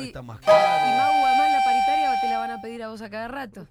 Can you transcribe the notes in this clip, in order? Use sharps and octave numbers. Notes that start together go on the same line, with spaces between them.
D#5 G5 G#5 B5